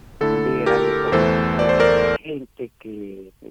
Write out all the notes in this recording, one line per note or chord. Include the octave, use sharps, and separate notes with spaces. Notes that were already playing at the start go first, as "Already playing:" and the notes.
D3 A3 E4 A4
G4 A#4
A#4
E2 E3 A3 A4 C5
D5
C5
A#4 D5